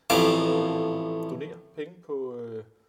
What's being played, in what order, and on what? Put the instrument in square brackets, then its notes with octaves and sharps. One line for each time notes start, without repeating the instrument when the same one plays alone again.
[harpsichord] A1 F2 A2 F5 D6